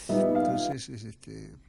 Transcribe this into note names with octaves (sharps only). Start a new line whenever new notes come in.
A#2 G3 B3 D#4 E5
F5